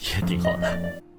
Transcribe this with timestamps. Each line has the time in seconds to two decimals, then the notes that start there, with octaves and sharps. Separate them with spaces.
0.22 F2
0.45 D#5
0.56 F2
0.62 D#5
0.68 D5
0.84 D5